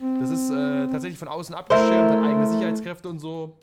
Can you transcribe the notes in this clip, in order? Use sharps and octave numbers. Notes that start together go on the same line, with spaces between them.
C4
A3 E4 A#4 C5